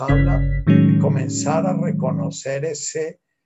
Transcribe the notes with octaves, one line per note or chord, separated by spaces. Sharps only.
G1 C#3 C#4 B6
A2 D#3 F#3 G#3 C#4